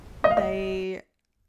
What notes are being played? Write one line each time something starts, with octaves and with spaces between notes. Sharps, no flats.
D#5
F5
D#5